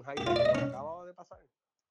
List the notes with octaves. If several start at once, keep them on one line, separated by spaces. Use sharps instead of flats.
G4
F4
D5
D#5
C#4